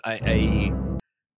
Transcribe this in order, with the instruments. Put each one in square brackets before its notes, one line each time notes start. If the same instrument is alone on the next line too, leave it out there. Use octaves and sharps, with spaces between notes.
[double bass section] F#1 C2 G#2 E3